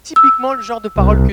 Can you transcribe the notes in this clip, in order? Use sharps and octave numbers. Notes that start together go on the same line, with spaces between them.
E6
C2